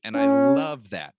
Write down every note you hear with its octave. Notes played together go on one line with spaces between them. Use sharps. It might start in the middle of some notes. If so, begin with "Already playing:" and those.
C#4